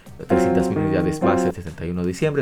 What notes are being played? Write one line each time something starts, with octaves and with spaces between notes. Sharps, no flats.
F#3 C4 F4
D#3
F#3 C4 F4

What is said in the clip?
300.000 unidades más el 71 de diciembre.